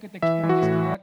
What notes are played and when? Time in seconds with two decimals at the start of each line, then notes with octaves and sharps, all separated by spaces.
0.22 E3 E5
0.43 E3
0.49 F#4
0.62 A2